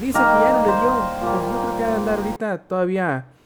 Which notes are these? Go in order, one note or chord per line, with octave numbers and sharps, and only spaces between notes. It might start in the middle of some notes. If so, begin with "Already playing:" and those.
D#3 G3 A#3 A#4
C5
A#2 G3 A#3